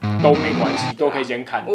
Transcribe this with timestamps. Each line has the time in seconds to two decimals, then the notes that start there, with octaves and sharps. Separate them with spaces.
0.03 G#2
0.19 E3 A3
0.33 F#2 D3 D#4 A#4
0.51 D3 F3 A3 B3 G#4
0.64 C#4 G4 A4 C5 D5
0.76 B2 D#3 C4 G5 A5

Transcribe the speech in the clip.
都没关系，都可以先砍掉。